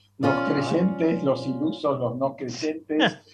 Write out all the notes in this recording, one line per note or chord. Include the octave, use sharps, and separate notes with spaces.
C#4 F4 D5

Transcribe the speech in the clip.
los creyentes, los ilusos, los no creyentes,